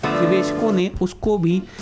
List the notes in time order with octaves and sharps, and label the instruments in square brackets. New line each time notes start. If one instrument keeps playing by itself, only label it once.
[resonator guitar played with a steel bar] D3 F3 A3 B3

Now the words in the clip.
निवेशकों ने उसको भी